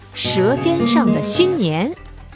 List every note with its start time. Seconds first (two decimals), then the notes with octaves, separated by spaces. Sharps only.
0.24 B2
0.57 C#3
0.80 A#3
1.07 G#3
1.35 C#3